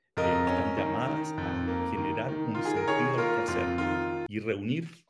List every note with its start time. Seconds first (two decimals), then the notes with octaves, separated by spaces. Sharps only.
0.17 F2 A#4 D#5
0.47 C#4
0.77 D#3
1.07 D#3
1.38 F2
1.68 A#3
1.97 D#3
2.28 D#3
2.55 D#3 F4
2.65 G#4
2.76 A#4
2.87 D#3 G#4 C#5
3.18 A#3 F4 A#4
3.48 F2 F4
3.78 D#3 F4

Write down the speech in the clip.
eh, están llamadas a generar un sentido al que hacer y reunir